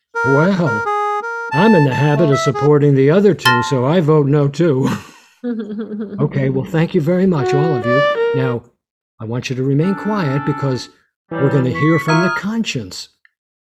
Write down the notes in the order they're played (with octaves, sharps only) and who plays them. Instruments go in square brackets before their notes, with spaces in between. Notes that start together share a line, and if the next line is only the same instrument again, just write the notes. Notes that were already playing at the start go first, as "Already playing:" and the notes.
[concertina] A#4
A#4
G#4
A#4
A5
A5
A3
E5
G#4
[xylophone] A5 C6 F6 A6 A#6
[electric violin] F#4
D5
A#4
[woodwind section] C#4 D4 A4
[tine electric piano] E3 [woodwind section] F#3 G3
[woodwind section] C#6 [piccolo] B6
[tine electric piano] F4 E5 [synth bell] A#5 D#6 G#6 [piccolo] F6